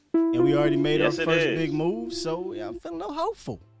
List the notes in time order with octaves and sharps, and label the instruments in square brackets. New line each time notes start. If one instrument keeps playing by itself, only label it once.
[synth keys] E4
F4
E4